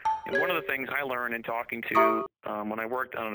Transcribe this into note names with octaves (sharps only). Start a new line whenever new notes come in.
A5
G4 C#5 G#6
G4 E5 A#5 C#6 D#6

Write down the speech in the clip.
And one of the things I learned in talking to um, when I worked on